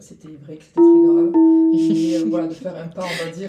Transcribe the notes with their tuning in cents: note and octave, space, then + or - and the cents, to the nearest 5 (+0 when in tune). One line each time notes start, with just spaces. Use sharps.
E4 +40
E4 -30